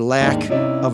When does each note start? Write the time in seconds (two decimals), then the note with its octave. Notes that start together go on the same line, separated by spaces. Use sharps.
0.20 D#2 G#2 D#3 D4
0.49 C3 C#4 D#4 E4 D5